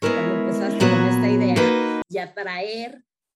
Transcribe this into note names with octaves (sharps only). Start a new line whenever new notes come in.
G#3 B3 E4 A#4 C#5
A#2 F#3 B3 F#4 C#5
A#3 D#4 F#4 B4